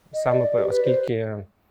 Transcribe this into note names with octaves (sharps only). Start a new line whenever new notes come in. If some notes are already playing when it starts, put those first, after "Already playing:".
D#5
D5
G4
B4
C5